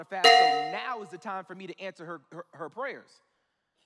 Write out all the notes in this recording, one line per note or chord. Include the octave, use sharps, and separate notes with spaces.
A#4 F5 F#5 A#6 C7 F7